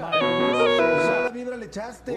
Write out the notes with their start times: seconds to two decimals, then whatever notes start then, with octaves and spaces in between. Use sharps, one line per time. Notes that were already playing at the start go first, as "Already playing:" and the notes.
0.12 D#5
0.20 B2 C#5
0.40 B2
0.53 D#5
0.60 A#4
0.66 C#5
0.78 E4 B4
0.98 E4